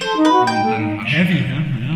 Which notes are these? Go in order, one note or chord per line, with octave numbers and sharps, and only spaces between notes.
A4 C5
D#4
B4
F#4
D#4 G5
A4
D#4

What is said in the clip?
Und dann hast, Heavy, ja.